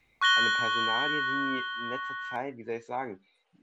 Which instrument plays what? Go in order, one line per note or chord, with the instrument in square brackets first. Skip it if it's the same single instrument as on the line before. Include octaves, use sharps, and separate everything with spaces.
[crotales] C#6 F#6 A#6 G7